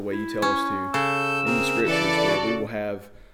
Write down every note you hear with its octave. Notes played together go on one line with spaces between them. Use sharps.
E4
C#4
C#3 A4 E6 G6
C4 G#4 A#4
E3 E4 A4 B4 D5
F#4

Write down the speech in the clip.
way you tell us to in the scriptures, Lord, we will have